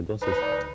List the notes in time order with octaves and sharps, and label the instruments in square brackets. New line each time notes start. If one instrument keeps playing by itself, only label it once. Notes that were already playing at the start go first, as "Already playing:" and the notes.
[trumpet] D#4 [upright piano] B4
[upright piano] B4
D5
B4